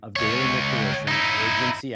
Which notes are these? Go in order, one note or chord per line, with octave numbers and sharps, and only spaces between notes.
C#2 C#5
D#4 E4